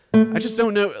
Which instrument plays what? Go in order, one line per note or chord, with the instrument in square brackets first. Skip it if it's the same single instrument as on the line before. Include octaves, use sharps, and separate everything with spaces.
[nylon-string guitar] A3